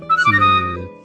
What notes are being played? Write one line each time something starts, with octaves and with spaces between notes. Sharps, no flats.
E6
F#6
D6
A#6
D#6